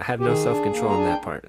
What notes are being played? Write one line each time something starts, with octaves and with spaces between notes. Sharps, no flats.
G4
D#3 G#4
D4
A#3
A#5
D4
G#5
G5